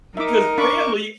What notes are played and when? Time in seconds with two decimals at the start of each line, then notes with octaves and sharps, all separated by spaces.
0.17 D#4 A#4 E5 D6
0.58 D4 B5 C#6 D6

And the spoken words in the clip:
because family